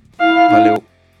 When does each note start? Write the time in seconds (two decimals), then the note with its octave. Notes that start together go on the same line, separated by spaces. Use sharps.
0.20 E4 F5
0.49 D#4